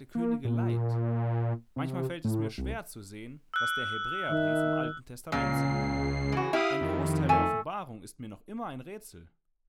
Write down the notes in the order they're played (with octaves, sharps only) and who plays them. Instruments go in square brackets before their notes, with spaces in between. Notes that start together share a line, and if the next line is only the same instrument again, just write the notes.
[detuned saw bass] A#3
A#2
C3
A2
C2
[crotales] E6 F#6
[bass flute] D#3 [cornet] E5
[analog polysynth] C#2 C#3 C7 [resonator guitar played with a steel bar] A#2
[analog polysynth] C#3 [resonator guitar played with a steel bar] E3 F#4
[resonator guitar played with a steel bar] E4 G4 [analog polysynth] F5 D#6
[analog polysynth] F2 D#3
[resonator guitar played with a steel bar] A3 G#5